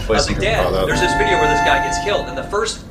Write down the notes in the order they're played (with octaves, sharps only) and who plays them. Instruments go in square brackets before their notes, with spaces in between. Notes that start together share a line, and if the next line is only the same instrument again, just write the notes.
[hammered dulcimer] G2 F#3 G3 [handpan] A#2 D3
[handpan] B3 C#4 E4 [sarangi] F5 [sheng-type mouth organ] A5